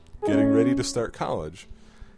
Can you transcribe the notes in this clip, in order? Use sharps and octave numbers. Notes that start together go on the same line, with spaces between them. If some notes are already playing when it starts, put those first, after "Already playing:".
G#4
D#4
C#4